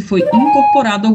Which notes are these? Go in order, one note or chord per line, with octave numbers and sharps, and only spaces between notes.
C5
D5
A#5
G5
G#5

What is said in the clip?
foi incorporado ao